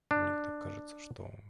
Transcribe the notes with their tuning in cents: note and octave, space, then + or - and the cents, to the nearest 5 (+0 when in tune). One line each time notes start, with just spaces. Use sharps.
D4 +10